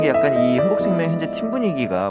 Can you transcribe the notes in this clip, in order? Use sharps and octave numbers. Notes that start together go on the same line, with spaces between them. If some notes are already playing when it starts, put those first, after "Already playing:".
Already playing: E3 A3 C4 D#5
E5
D#5
D5
F3 G#3 B3 E4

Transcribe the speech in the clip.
게 약간 이 흥국생명 현재 팀 분위기가